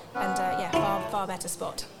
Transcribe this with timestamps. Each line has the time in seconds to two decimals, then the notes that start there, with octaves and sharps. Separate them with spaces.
0.15 B3 C#4 B4
0.73 E4 F4 C#5 A5